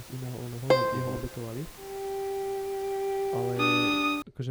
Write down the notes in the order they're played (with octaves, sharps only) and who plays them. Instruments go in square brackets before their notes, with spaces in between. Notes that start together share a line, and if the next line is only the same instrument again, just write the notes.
[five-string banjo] C5
[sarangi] G4
[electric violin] D4 D#6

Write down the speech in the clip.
z iného oného, že jeho Mhm. obetovali. Ale akože